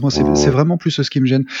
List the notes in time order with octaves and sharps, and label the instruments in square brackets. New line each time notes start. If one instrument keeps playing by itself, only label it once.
[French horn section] D2